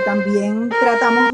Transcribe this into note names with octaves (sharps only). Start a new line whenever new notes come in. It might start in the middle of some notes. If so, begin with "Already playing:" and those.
Already playing: C5
A#4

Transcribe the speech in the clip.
también tratamos